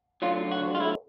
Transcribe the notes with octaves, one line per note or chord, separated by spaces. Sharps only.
D2 D3 F#3 F4
F#4
F4
E4